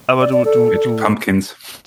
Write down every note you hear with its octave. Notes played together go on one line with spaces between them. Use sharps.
D5
D5
A4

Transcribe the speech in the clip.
aber du, du, Mit du, Pumpkins.